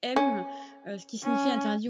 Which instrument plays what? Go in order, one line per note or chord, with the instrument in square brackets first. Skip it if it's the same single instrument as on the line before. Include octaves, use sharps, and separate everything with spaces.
[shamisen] C#4
[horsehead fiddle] C#4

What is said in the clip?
M, euh, ce qui signifie interdit